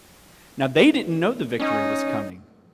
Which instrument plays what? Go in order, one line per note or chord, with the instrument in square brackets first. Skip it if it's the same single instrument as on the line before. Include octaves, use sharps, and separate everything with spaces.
[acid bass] C#4 [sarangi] D#4